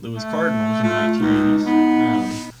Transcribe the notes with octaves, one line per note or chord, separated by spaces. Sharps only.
A3
A3 F4
C#2 D#4
B3 D#4